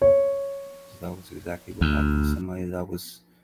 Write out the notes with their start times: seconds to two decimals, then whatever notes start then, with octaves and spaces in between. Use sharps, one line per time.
0.02 C#5
1.81 D2